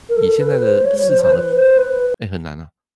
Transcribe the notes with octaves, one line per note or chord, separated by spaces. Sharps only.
A#4
A4
B4
B4
C5
C#5
C#5
C5
C5
B4
C5
B4